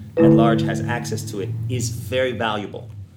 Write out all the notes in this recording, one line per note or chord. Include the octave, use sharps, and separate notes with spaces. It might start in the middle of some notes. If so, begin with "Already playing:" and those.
D3 A3 E4 B4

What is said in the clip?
at large has access to it is very valuable